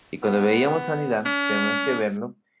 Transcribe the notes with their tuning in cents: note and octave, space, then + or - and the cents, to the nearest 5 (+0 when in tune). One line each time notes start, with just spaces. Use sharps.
B3 +5
C#4 +40